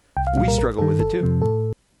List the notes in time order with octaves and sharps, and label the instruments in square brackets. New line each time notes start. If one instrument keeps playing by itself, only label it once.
[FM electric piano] C2 G5
F5
A#2 G3 F5
A#4
A1 A#4
G2 D#3 A4
G1 A4
F2 C3 F3
A2 A4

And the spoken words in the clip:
we struggle with it too.